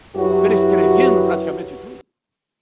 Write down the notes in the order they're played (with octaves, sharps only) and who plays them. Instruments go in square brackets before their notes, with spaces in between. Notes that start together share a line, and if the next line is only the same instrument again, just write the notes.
[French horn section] F#2 F#3 E4 F#4 G4 B4